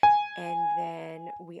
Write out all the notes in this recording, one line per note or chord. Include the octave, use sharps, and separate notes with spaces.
G#5